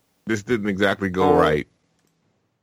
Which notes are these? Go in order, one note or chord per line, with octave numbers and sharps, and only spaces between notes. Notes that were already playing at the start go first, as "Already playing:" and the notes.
D3 A#4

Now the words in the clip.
this didn't exactly go right